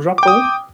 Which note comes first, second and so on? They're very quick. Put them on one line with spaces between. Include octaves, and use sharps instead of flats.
D6 G5 D#6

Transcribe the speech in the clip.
Japão,